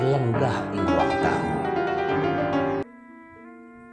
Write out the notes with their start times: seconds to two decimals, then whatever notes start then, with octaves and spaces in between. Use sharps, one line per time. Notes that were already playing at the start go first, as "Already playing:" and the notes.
Already playing: C#2 C#3 E3 F4 F#4 A4
0.34 A1 G2 D3 G3
0.78 E4
0.88 C#4
0.99 G4
1.10 G4
1.21 F2 C#3 E3 G3 A#3
1.65 F#4
1.76 F4
1.87 F#4
1.98 G4
2.09 G#1 F#2 D3 G4
2.24 F4
2.38 D4
2.53 C#4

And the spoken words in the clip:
lenggah ing ruang tamu.